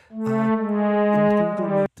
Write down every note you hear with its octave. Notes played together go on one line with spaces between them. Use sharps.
A3
G#3
G3